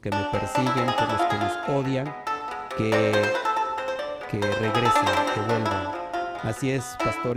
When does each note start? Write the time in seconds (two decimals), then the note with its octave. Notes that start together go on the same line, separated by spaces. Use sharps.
0.12 B2 D4
0.33 G#3 C4
0.55 E3 D4
0.66 E4
0.77 G#3 C4
0.88 G#4
0.98 E3 D4
1.09 E4
1.19 G#3 B3 F4
1.30 G#4
1.41 D3 F4
1.63 A3 C4
1.85 B2
2.06 G#3 B3
2.27 D3 A4
2.48 G#3 B3
2.71 C3
2.92 G#3 C4 D5
3.13 B2 C5
3.23 C5
3.34 A3 C4 B4
3.45 A4
3.56 C3 A4
3.78 G#3 C4 C5
3.88 C5
3.99 D3 D5
4.21 G#3 B3
4.42 C3 C5
4.52 C5
4.63 E3 A3 C4
4.75 G#4
4.85 E3 A4
4.95 D4
5.06 G#3 C4 C5
5.13 E4
5.17 D4
5.27 B2 C4
5.49 A3 C4 D4
5.66 E4
5.71 D3 D4
5.93 F3 G#3
6.13 C3 F4
6.35 G#3 B3
6.56 B2
6.78 B3
7.00 D3 E4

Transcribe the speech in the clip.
que me persiguen, por los que nos odian, que, que regresen, que vuelvan, Así es, Pastor